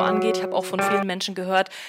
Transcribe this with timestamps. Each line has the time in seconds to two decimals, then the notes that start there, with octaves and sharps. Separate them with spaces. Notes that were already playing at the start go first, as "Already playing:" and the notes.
Already playing: F#3
0.79 G3